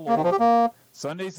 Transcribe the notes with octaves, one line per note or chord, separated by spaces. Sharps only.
A#3
D#3
F3
G4
A#3